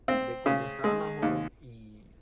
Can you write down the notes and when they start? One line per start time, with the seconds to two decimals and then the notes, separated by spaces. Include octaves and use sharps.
0.08 C4
0.46 C#3
0.84 G#3
1.22 D#2